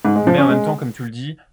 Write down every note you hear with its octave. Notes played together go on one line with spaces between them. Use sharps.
G#2
G#3
F3
C#4
G#3